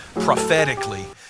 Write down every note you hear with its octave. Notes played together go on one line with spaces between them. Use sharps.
A2 F#3 G#4
A4
G#4
G4